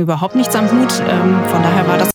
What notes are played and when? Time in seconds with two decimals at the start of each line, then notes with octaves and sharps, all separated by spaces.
0.24 A#2 F3 G#3 D#5
0.59 A#2 F#3 A#3 C#5
0.94 G#2 F#3 A#3
1.29 G#2 D#3 F#3 A#3 G#4
1.64 C3 D#3 G#3 D#5